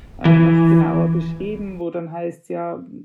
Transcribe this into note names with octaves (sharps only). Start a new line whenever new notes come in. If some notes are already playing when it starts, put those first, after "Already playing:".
E3